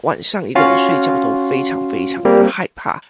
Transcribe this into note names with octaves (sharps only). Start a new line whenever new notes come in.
C#4 F4 F#4 F5
G3 A#3 C4